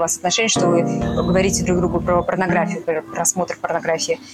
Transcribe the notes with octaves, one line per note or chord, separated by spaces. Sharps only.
C#3 E3 G3 A#3
A#1 D#2
F3 G#3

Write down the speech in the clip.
вас отношения, что вы говорите друг другу про порнографию, про просмотр порнографии.